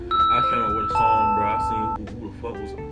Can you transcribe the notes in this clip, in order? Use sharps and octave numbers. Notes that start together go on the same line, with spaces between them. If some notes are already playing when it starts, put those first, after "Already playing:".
E6
A5